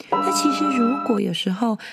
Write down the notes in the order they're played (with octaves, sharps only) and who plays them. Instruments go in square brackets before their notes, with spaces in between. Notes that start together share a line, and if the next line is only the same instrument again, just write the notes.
[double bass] G3 G#3 [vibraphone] D4 F5 [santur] B5 [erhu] E6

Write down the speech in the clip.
那其实如果有时候